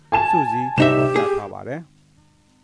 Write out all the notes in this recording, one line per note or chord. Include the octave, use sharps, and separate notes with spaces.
G#5 A5 E7
C2 D#4 G4 E5 E7
G#4